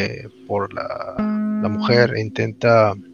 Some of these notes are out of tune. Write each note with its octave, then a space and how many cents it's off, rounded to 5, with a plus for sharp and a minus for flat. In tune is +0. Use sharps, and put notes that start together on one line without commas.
G#3 +40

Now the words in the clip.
por la, mujer intenta